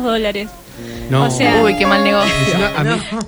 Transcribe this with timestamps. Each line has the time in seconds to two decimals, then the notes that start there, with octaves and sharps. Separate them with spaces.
0.76 A#2
1.43 F3 D4 G#4 F5
1.85 C#4 C#5
2.20 C#3 D#5 E5